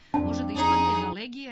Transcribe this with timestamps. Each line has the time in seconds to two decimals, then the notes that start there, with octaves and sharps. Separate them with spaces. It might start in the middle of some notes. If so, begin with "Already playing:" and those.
0.14 F2 C4 D4 A5
0.55 F2 D#4 G#4